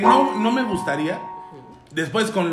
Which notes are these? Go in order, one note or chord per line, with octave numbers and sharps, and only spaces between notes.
F#4 F#5 A5 A#5 C6 C#6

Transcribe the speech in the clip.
no, no me gustaría después con